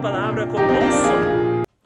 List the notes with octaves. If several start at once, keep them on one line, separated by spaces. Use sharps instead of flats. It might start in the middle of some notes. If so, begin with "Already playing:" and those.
Already playing: C3 A#3 D4
A#2
A#2
F3 D#4 G4
C4 D#4
F3 A#3 D4
D4 F4
F3 F4 G#4
A#2